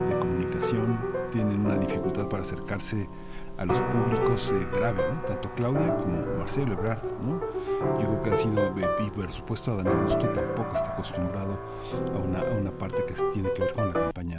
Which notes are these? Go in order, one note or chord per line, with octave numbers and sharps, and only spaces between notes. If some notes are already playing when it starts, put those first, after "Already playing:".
Already playing: E2 B2 F#3
D5
A4
G4
F#4
G4
C5
D5
F#2 D3 G3 C4 E4 D5
D5
A4
F#4
G4
C2 B2 F#3 F#4
G4
A4
G4
G4
B4
C5
C5
B1 A2 G3 D4 D5
E5
D5
B4
G4
A4
F#4
G4
A4
F#4
G4
D2 C3 F#3 C4 E4
A4
C5
D5
A1 A2 G3 D4 C5
D5
E5
D5
C5
C5
D5
E5
E5
D5
E2 B2 G3 C4
C5
B4
G4
B4
C5
D5
E3 D5